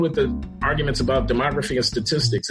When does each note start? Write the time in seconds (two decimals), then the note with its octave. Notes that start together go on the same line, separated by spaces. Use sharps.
0.14 C#2
0.42 F#3
0.61 D1
1.00 F#2
1.15 G1
1.34 F3
1.51 G3
1.70 D4
1.92 D3
2.20 A#2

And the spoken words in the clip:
with the arguments about demography and statistics,